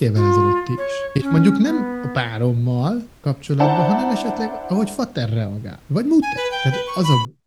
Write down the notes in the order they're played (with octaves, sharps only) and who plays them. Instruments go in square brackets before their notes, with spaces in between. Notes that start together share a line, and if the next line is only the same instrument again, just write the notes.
[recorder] F4
C#5
C#4
B3
[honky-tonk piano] D4 E4 C5 F#5 A5 A#5
[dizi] G#5
B4
G5
B4
C#6
B5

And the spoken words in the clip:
évvel ezelőtt is. És mondjuk nem a párommal kapcsolatban, hanem esetleg ahogy Fater reagál, vagy Mutter. Tehát az a